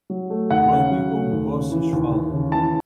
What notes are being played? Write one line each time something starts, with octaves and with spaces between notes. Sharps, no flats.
F#3
A3
D#2 F#5
C#3
F#3
A3
D#2
C#3
E3
D#2
D#2
C#3
E3 A5